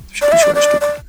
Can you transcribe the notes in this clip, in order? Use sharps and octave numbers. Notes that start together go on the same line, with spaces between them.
D5
E5
D5
D5
D5